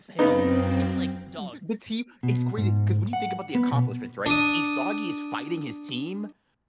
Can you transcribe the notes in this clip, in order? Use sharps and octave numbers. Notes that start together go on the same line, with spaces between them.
F#2 C#3 B3 C4 D#4
B2
G#2
F#5
B3
B2
D4 D#6